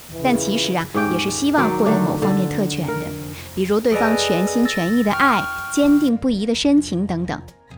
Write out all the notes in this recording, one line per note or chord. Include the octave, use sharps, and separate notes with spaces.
C#3 E3
G#2 C#4 G4 G5
D#3 F#3 D5
D3 D#3 A3 D4
D3
A#4
G#4 A4 B4 D5 D#5 G#5
E6 A6 A#6
G5 C#6 F6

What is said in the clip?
但其实啊，也是希望获得某方面特权的，比如对方全心全意的爱、坚定不移的深情等等。